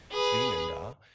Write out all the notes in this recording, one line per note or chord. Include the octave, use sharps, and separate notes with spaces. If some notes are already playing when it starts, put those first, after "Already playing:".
G#4 B4